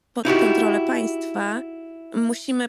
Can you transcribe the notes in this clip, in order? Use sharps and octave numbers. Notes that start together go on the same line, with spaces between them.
D#4 E4 F#4 G4